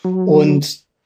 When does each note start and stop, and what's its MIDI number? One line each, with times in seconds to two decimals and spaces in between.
0.05 0.58 54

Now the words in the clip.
Und